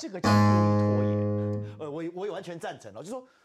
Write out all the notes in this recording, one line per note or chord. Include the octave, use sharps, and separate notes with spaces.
G#2 G#3